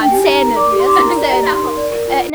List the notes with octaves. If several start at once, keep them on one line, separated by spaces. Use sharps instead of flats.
G5
G4 G#5
D#4 A#5
A#4 A#5
D5 D6
G4
C6
D#4 D6
C6
A#4 A#5
D5
A#5
G4
D#4 C6
A#4
D5
A#4
F4